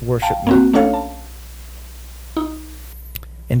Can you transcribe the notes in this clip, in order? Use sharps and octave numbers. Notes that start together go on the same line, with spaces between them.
F5 G5 A5
A#3 C4 F#4
A3 C#4 D4 A4 C#5 F5
A5
D#4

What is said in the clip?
worship me. And